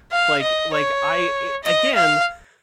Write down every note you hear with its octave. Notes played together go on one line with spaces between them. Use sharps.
F5
D#5
C#5
D#5
F5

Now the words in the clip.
Like, like, I, again,